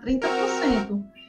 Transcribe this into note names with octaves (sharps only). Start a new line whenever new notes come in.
C4 F#4 A#4